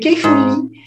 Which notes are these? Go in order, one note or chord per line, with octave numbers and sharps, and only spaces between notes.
G#2